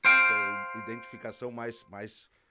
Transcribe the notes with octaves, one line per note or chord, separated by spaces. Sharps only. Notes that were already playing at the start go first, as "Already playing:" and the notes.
C5 F5 G5